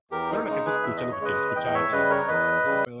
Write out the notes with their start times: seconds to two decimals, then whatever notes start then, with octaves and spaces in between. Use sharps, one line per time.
0.11 E2 G4 A#4
0.30 D#4
0.47 C#3 G#3 D#4
0.66 G#4 B4
0.83 E2 E5
0.97 D#5
1.12 C#5
1.21 C#3 G#3 B4 D#5
1.56 E2 D#5 G5
1.66 D#5
1.74 C#5 E5
1.92 C#3 G3 B4 D#5
2.10 A#4 C#5
2.28 E2 B4 D#5
2.65 C#3 G3